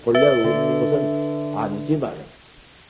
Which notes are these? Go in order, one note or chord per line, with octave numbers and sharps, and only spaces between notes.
B4 E5
D3 D4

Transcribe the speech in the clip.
본래 없는 것은 아니지만은,